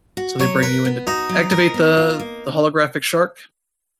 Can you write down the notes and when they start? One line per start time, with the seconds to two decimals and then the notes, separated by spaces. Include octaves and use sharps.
0.17 F#4
0.39 F#3 C#5
0.63 A#4 B4
0.85 B3
1.07 D#4 F#4
1.29 F#3
1.51 A#4
1.74 B3
1.97 F4
2.19 A#3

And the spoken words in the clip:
so they bring you in to activate the the holographic shark.